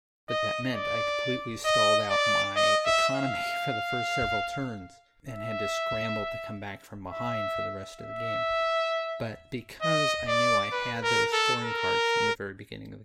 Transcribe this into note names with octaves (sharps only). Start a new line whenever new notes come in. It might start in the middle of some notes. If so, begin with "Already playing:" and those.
D#5
D5
D#5
D5
D#5
E5
F5
E5
E5
E5
D#5
D5
B4
A#4
A4
A#4